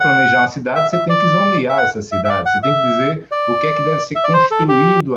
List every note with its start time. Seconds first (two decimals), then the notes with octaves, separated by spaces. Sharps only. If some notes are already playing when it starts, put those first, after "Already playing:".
Already playing: F#5
0.75 E5
0.93 E5
1.09 D5
1.69 E5
1.78 F#5
2.12 E5
2.25 E5
2.29 D5
2.46 F#5
2.63 E5
3.31 D5
4.15 E5
4.24 D5
4.33 C5
4.51 A4
4.69 G4